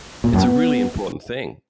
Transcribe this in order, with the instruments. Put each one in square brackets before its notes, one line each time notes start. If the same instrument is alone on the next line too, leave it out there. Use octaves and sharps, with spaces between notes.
[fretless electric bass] A#2
F#2
B3